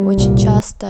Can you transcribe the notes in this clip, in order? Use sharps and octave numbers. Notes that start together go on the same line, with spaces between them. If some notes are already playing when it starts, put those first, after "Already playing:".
Already playing: G3
C2 A#2